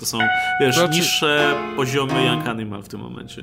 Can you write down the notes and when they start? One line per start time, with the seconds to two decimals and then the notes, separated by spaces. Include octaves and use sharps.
0.20 F#5
1.37 A3 F4 G#4
2.09 D#3 F4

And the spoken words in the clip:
To są, wiesz, znaczy... niższe poziomy Young Animal w tym momencie.